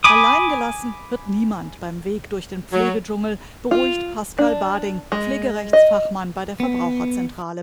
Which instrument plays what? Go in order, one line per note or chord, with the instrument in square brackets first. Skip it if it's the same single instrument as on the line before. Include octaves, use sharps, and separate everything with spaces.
[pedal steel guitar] G#5 B5 D6 D#6
[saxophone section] F#3
[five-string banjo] F4
D4
G#3
D#5
[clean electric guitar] B3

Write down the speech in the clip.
Alleingelassen wird niemand beim Weg durch den Pflegedschungel, beruhigt Pascal Bading, Pflegerechtsfachmann bei der Verbraucherzentrale